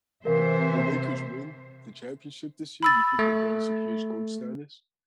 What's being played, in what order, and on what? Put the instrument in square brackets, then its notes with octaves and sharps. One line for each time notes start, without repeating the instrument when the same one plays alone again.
[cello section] C3 C5 E5 [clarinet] E3 [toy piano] A#4 F5
[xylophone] B5 E6 A6
[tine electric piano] A3